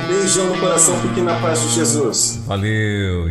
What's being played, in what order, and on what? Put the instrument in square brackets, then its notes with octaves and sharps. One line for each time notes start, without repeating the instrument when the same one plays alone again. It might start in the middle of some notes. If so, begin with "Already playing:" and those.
Already playing: [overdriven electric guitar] E3
E3
A#2
A#2